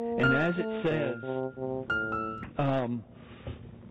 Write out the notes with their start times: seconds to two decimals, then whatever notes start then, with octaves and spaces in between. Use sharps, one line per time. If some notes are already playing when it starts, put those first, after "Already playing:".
Already playing: A#3
0.23 F6
0.56 A3
0.89 A#2
1.23 C3
1.57 C3
1.89 A2 F6
2.12 E6